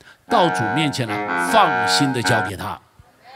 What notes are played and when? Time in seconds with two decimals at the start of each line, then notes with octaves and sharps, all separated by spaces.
0.30 F#2
1.08 G#2
1.28 F2
1.47 F#2
2.24 F#2